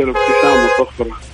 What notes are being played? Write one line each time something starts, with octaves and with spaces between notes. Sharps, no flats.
G#4 B4 C5